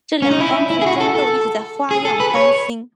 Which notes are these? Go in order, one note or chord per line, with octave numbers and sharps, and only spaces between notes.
C#4
D#4
E4
E4
G#4
F#4
A4
A4
G#4
A4
B4
C#5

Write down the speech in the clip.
这两方面的争斗一直在花样翻新。